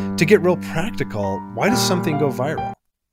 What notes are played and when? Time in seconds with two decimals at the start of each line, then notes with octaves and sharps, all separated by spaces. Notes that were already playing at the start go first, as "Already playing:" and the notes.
Already playing: G2 G3
1.23 A#5
1.68 A#2 G3 G5
2.12 F5
2.58 G5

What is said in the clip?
To get real practical, why does something go viral?